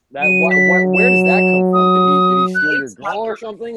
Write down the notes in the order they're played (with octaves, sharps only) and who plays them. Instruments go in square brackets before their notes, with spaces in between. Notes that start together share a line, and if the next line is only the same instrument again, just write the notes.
[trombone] F#3 [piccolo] D#7
[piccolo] B6
E7
E7
D#6
F#6